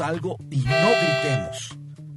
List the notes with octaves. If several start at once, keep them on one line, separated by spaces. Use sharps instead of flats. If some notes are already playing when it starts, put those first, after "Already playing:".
G4 E5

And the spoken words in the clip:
algo y no gritemos.